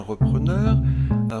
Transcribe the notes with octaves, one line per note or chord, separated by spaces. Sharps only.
C#2 C3 A3
C#2 C3
A#2 G#3